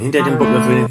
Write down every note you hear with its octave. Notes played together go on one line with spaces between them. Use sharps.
F3
D#3
D3 A3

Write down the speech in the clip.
hinter dem Buttlöffel.